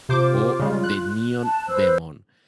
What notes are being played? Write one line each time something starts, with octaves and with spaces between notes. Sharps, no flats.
C3 F4 C5 D6
C#3 G3 G#3
F#6
A5
B4 C5 E6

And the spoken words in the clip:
o de Neon Demon.